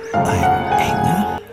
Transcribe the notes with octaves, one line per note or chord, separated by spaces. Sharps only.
F1 F2 C#3 F3 F5
F#5
G#5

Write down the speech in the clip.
Ein Engel?